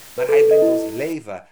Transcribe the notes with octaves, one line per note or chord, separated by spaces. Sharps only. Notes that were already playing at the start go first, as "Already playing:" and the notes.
B4
A4
A4
D#5
E4